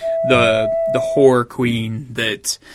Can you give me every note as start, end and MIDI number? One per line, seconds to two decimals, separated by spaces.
0.01 1.28 76